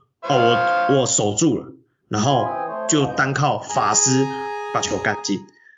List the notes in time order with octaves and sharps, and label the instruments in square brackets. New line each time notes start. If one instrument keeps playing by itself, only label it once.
[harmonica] C5 C#5 F5
[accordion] F#2 C3 F4 G#5 B5
E3 C4 G5 G#5 D#6
A3 C5 C#5
G#2 E3 F3
F2 A#2 G#3 D#5 G6
[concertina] G#4 G#5 A#5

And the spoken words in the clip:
哦我我守住了，然后就单靠法师把球干进，